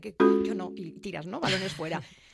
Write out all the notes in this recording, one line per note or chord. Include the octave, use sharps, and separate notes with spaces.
G#3 C#4 F4 F#4 A4